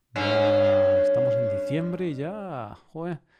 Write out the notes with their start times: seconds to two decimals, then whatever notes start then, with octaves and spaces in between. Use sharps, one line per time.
0.16 G2 C#4